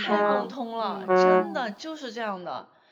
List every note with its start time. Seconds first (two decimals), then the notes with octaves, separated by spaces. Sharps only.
0.10 G#3
1.08 F#3